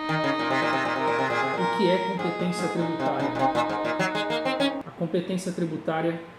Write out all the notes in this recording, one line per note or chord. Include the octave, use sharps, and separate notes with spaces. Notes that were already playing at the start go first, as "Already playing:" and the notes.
Already playing: D#4
D#3
C#3
A#2
C3
A#2
C3
A#2
C3 A#4
A#2
C3
A#2 G#4
C3
A#2
A#4
G#2 G#4
A#2
G#4
G#2
A#2 D#4
C3
C#3
A#2
C3
A#2
G#2
A#2
F#3
G#3
A#3
C4
C#4